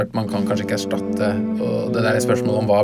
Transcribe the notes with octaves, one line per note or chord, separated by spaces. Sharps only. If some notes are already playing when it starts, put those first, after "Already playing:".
G2 A3
B2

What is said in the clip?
klart man kan kanskje ikke erstatte Og det der spørsmålet om hva